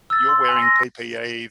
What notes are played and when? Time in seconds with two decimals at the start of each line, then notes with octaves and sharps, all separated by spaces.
0.10 E6 A6
0.29 C6
0.48 G#5 C6
0.62 A#6